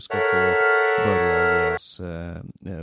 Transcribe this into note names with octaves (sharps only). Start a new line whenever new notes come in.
A4 A#4 C#5 E5 F#5 F6